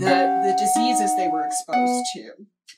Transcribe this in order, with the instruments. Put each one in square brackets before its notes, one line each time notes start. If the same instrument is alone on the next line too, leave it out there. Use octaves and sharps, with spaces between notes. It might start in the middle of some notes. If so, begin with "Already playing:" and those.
[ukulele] C#4 G4 F5 [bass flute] F#5
[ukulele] D#4
[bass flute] B3 [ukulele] F#5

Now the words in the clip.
the the diseases they were exposed to,